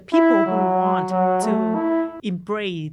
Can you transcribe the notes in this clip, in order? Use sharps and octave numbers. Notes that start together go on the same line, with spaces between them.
E4
F#3
F#3
A3
E4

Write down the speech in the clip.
people who want to embrace